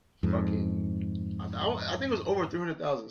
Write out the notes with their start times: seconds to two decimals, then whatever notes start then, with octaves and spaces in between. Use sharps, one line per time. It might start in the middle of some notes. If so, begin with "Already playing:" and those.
0.23 F2 G#2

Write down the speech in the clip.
fucking I, th- I think it was over three hundred thousand.